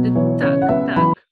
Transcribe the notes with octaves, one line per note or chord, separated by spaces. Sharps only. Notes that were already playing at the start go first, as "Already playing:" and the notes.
Already playing: B2 F#3
E3 C#5
C#3 C#5
F#5
B3 E5
E3 B5